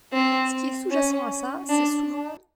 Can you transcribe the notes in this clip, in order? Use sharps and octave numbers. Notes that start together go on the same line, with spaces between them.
C4
C#4
D4